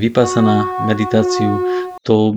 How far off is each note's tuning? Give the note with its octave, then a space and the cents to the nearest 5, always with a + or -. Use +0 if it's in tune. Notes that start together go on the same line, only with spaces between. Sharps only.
F#4 -10
F#4 -30